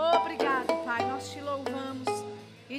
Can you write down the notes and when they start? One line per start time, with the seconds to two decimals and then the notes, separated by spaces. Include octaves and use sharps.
0.13 G5 B5
0.40 D#3 E3 F#3
0.69 E4
1.00 G4
1.66 B3
2.07 G#4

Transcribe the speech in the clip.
Obrigado, Pai. Nós te louvamos e